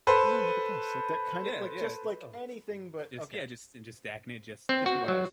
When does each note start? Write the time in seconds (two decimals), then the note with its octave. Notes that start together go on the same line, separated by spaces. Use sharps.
0.07 A4 B4 C5
4.69 C4
4.86 F#4
5.08 F#3